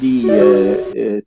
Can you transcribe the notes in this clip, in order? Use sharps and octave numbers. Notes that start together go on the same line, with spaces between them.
F#4
D5
D#5
F#4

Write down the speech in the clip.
de eh,